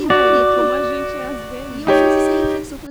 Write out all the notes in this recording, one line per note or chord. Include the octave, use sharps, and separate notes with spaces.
F#4 D5
D#4 G4 C#5